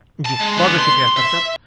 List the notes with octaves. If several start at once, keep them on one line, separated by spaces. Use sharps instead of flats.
A5
G#3
D3 B3
C6
E5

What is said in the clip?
جی بہت بہت شکریہ اسلم صاحب۔